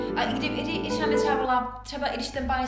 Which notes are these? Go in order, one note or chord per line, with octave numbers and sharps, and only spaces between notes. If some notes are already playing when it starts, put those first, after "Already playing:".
Already playing: A2 B3 D4 F4 G4 A4 B4
G3
A2
B3
D4
G3
A2 B4
A4
A3
B4
A2 G5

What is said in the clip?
A i, kdy, i, i když nám třeba volá, třeba i když ten pán je